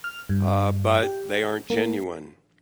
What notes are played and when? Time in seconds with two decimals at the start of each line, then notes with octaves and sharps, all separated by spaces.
0.04 F6
0.29 G2
1.03 G4
1.70 A#3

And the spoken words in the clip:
uh, but they aren't genuine.